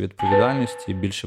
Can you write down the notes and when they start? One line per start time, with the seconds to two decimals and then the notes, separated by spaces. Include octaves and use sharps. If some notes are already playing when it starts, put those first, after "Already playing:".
0.19 G#5
0.26 A5
0.32 B4